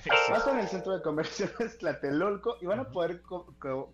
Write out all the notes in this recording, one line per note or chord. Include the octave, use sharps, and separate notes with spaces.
A4 A#4 C5 D5 F5 G5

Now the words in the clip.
Sí, sí. Va a estar en el centro de conversiones Tlatelolco y van a poder co- co-